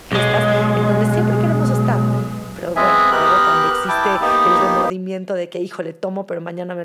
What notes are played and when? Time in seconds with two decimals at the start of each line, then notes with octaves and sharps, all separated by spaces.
0.12 B1 G#3
2.76 G#3 B3 C4 E5 G#5
3.11 B3 G4 A#4 F#6
3.89 E4 G5 A5 D6
4.21 A#3 B3 D#4 G4